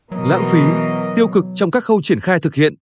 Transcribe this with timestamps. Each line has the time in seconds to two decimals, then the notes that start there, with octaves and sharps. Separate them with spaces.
0.12 B2 E3 F#3 A#4 D#5